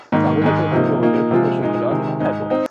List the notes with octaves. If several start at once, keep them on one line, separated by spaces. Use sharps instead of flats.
G#2 D#3 A#3
G#2 D#3 G#3
C3 F3 A#3 D#4
A#2 A#3 D#4
C3 F3 G#3 F4
A#2 G#3 D#4
C3 D#3 G#3
G#2 G#3 D#4
C4 D#4